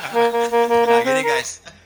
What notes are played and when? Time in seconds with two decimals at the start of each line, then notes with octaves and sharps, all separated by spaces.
0.14 A#3
0.32 A#3
0.51 A#3
0.69 A#3
0.87 A#3
1.06 C4
1.24 A#4